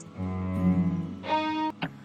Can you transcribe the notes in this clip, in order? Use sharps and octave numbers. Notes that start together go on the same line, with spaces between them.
F#2
D#4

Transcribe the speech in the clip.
うん。